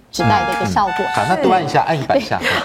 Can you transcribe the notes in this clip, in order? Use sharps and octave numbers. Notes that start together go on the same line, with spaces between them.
A#3 F5 G#5
F#5 A5
A2 D3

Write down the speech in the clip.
指代的一个效果。好，那多按一下，按一百下。